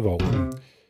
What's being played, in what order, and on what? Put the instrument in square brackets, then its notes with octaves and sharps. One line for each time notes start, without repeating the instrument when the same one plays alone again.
[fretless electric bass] F#2
C#3
C3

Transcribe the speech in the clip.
vognen.